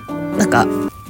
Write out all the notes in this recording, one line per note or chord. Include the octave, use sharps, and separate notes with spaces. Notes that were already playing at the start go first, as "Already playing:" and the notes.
E3 D4
F#3
A#4
G#3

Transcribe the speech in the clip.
なんか